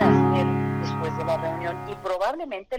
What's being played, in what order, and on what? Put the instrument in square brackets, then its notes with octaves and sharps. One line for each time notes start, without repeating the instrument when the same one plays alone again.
[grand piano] G#2 C#3 F#3 G#3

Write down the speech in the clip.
hacer después de la reunión y probablemente